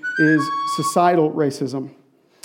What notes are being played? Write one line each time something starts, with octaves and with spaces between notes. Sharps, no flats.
F#6
G6
G#6
C#6